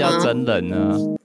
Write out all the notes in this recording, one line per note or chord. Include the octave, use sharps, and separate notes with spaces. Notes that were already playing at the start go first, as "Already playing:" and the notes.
Already playing: A#3 D#4
D#3 G#3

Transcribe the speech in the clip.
要真人啊，